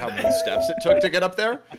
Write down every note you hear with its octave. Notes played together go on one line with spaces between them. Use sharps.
E5
E5
D5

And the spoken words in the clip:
how many steps it took to get up there.